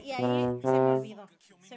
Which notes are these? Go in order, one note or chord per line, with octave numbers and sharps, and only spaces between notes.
B2
C3